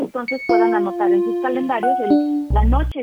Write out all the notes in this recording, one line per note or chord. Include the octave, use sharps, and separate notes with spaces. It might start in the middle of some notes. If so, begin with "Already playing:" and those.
C#7
F4
F#5
D4
B1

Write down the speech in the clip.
entonces puedan anotar en sus calendarios el, la noche,